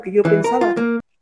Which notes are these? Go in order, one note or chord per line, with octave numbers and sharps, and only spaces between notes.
E3
A#4
F4
A#3